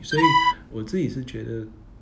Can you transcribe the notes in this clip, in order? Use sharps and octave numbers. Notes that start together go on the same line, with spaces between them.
G6
A#5
B5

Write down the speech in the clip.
所以我自己是觉得，